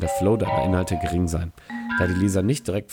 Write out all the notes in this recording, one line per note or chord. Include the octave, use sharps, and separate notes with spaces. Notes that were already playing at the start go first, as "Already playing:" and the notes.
C#5 G5
C#5 D#5 G5 A#5 B5
F5
A#3
B5 F6 G6 G#6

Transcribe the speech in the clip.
der Flow deiner Inhalte gering sein, da die Leser nicht direkt